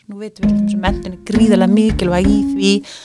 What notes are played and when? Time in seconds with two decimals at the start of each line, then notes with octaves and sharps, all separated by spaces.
0.43 G#3
0.87 F4
1.35 A#3
1.89 D2
2.24 C#4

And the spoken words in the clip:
Nú veitum við til dæmis að mentun er gríðarlega mikilvæg í því